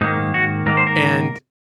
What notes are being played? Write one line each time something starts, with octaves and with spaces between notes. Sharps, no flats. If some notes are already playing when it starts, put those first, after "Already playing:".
G#2 D#3 A#3 D#4
F#4
G#2 D#3 A#3 A#4
C5
A#4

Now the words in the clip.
mm-hmm, and